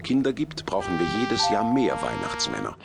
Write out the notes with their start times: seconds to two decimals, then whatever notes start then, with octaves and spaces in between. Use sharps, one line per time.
0.81 G4
1.39 F5 A5
1.88 A#3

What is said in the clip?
Kinder gibt, brauchen wir jedes Jahr mehr Weihnachtsmänner,